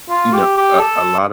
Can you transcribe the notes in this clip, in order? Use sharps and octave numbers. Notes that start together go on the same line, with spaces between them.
F4
G4
G4
A4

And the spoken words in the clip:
you know, a, a lot